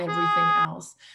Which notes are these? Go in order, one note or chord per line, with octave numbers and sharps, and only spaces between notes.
G#4